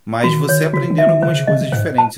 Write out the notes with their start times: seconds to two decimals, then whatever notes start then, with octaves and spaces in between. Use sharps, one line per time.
0.24 D#3 F#4
0.43 C#3
0.49 D#3 C#5
0.73 C#3 F#4
0.90 D#3
0.98 E5
1.06 D#3
1.22 C3 C5
1.30 D#3
1.35 C#3
1.47 C#3 D#5
1.61 C3
1.72 G#2 C5
1.98 A5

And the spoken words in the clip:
Mas você aprendendo algumas coisas diferentes.